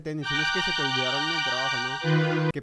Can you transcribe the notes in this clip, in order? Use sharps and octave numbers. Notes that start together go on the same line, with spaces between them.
G5 A#5 D6 F#6 G6
D#3 F4 B4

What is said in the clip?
tenis. Uno es que se te olvidaron en el trabajo, ¿no? que